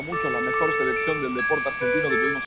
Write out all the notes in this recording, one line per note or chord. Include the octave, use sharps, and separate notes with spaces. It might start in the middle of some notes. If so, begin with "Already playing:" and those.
Already playing: C#7
A4 D6
D6
D7
G#6
B4 D7
A4
G#6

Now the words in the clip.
muchos la mejor selección del deporte argentino que tuvimos